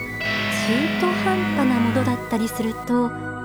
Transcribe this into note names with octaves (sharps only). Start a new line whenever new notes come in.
G#2 E5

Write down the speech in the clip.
中途半端なものだったりすると